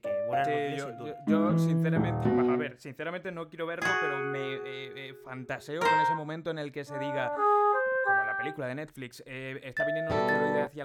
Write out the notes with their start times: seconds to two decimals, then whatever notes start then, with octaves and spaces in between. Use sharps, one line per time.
0.04 D5
0.33 F5
1.27 G#2
1.49 E3
1.96 D#1
2.25 B2
3.82 F#4 G#4
5.81 A#4 C5
6.89 D4
7.37 G#4
7.73 C5
8.06 G4
9.77 E5 A6
10.10 B2 G3 A4
10.29 A6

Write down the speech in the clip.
que buenas noticias. Yo, yo, sinceramente, a ver, sinceramente no quiero verlo, pero me eh, eh, fantaseo con ese momento en el que se diga como en la película de Netflix, eh, está viniendo un asteroide hacia